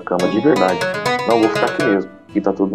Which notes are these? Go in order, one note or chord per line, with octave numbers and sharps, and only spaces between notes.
C#4
B3
A#3
F#3
G#3
B3
B3
A#3
G#3
G#3
F#3
E3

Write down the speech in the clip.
cama de verdade. Não, vou ficar aqui mesmo. Aqui tá todo